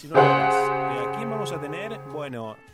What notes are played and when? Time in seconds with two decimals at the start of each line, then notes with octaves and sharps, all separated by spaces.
0.14 C#3 G4 G#4 C5 F#5 F#6